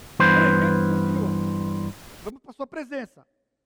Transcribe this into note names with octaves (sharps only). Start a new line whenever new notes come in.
G2 E3 B3 B4 C5